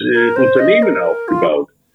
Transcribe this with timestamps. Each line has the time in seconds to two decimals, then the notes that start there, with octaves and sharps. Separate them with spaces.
0.13 A#4
0.36 C5
0.59 D#5
0.82 A#4
1.28 F4